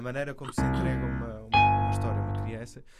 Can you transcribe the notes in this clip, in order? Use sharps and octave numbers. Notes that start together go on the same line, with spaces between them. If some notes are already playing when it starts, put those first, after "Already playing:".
C2
G1 G#5